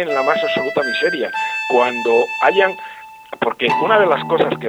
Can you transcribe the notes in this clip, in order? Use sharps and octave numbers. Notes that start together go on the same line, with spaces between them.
E5
G6
A5
D#2 A5 B5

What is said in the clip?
en la más absoluta miseria, cuando hayan porque una de las cosas que